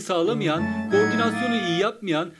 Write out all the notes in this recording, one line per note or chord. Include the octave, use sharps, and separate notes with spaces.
D3
F#2 G#3 A3 C#4 A5 A6
A2 F#3 D#4 E5 F#5 G#6
F5 D6 D#6 A6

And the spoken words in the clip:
sağlamayan, koordinasyonu iyi yapmayan,